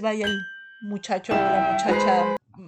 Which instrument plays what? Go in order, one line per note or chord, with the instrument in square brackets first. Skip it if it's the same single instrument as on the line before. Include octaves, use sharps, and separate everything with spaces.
[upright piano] G6 F#7
[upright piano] C2 E4 E7 [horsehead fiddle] E5 G5
[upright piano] G#3 B4 C7 [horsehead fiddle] C5 B5